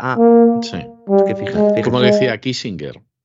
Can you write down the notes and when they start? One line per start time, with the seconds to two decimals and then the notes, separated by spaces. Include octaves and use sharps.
0.18 A#3
1.09 G3
1.55 G#3
2.01 G#3